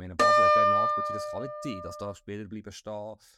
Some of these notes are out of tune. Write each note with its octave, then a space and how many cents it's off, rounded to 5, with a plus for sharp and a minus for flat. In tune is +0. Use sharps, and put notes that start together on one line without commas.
D5 +40